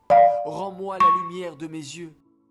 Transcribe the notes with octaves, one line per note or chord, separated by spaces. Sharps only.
D5 F5
C#6